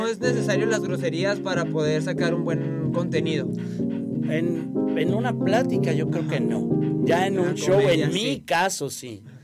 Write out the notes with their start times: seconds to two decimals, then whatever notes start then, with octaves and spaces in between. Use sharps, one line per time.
0.22 C#3 G#3 C4 F4 G#4
0.54 G#3 C#4 F4 G#4
0.86 C#3 G3 C4
1.20 G3 C#4 F4
1.51 D#3 G#3 C4
1.84 D#3 G3 C4
2.16 D#3 A#3 C#4 F4 G#4
2.49 C#3 G#3 C#4
2.81 C3 F3 A#3 D#4
3.13 A#2 F3 G#3 D#4 G4
3.45 A#2 F3 G#3
3.79 G3 A#3 C#4
4.10 C3 D#3 A#3
4.42 G3 C4 G4
4.75 G#3 C4 D#4 G4
5.07 C3 G3 A#3
5.41 A#2 F3 C4
5.72 C#3 G3 A#3
6.05 D#3 A#3 D#4
6.38 F3 A#3 D#4 G#4
6.70 C3 D#3 G#3 D#4 G4
7.01 A#2 G3 C4 F4 G#4
7.35 G#3 D#4 G4
7.67 C#3 G#3 C4 G4
7.99 D#3 G3 C4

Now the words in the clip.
no es necesario las groserías para poder sacar un buen contenido. En, en una plática yo creo que no, ya en Ah, un show, comedia, en mi caso sí.